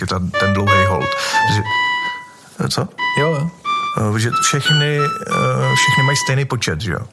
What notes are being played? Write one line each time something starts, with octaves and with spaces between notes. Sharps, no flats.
D5
C#5
C#5
A5
B5
B5
D6
E6
F#6
E6
D6
B5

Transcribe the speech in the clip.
je ta, ten dlouhý hold. Že, co? Jo, jo. Eh, že všechny, eh, všechny mají stejný počet, že jo?